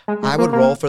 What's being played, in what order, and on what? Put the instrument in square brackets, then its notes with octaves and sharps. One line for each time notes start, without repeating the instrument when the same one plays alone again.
[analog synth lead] G#3
G#3
A#3
A#3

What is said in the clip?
I would roll for